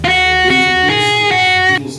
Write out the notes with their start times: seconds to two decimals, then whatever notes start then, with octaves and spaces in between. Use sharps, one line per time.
0.05 F4
0.08 F#4
0.50 F#4
0.90 G#4
1.31 F#4